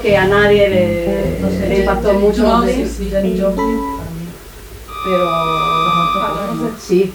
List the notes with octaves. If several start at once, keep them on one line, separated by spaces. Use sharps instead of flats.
D#1
G#2
G3
E2
F#2
A#3
F#3 A3 A#3
C#4 A4 B5
D6 D#6